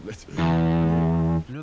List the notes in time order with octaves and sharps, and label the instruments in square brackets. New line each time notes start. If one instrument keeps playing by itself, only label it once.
[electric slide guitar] E2